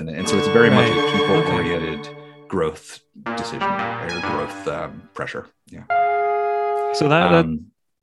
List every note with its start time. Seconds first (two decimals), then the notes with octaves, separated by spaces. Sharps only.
0.21 D3 C#6
3.26 A#2
3.61 G3
3.79 A#2
4.09 G#5
4.23 G2
5.90 G#4 F5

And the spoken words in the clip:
And, and so it's very right. much a people oriented okay. growth decision or growth um, pressure. Yeah. So that, um,